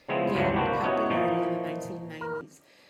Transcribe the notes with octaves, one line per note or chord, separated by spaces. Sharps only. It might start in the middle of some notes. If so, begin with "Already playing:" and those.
C#3 F3 G#3 B3 C4 E4
C#2 G2 C#3 E3 F#3 D4
A#3 C4 D4 F#4 G4 B4
B3 C#4 D#4 E4 F#4 C#5
A#2 E3 F3 D#4
A#4